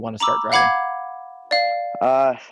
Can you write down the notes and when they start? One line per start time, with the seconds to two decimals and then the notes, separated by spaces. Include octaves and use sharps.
0.20 A#5 B5 D6 E6
0.52 F5 F#5 B5 D6 G#6
1.51 D5 F5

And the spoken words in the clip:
want to start driving? Uh,